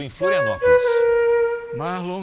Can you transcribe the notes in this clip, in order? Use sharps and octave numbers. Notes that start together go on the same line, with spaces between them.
C#5
B4
B4
A#4